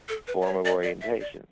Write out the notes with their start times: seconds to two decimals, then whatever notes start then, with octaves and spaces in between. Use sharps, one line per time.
0.09 A4
0.28 B4
0.42 D5
0.46 C#5
0.65 D5
0.83 D5
1.01 E5
1.21 D5